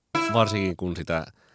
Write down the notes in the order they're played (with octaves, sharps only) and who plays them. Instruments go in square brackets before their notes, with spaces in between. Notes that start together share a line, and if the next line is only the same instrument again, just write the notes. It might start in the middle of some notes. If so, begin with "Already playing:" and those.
[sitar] E4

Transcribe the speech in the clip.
varsinkin kun sitä